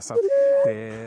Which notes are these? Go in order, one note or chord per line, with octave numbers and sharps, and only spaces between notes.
A#4
G4
C#5